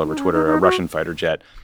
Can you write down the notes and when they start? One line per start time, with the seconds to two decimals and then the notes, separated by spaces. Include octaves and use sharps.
0.03 D#4
0.17 C#4
0.32 D#4
0.46 D#4
0.61 F#4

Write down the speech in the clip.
over Twitter. A Russian fighter jet